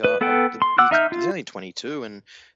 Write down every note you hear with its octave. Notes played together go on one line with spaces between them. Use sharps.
B4
B3 A4 B4 F#5 G5
C6
F#5 D6 E6 F#6
D#4 E5 F6 G6
F4